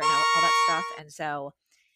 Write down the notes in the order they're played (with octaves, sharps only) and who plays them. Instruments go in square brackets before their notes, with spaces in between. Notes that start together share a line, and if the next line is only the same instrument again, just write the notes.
[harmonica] A#4 C#6